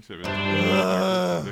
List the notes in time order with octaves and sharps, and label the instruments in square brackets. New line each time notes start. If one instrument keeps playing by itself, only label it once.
[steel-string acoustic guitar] G2 C3 [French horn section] D4 C5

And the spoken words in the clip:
que j'avais trouvé. Ah!